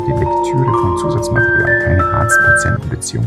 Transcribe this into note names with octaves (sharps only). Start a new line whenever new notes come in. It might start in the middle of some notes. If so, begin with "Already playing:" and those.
Already playing: F4 A5
D5
A#5
F4
C6
F4 D6
D5
F4 G6
D5 A6
D5 E6
D5 G6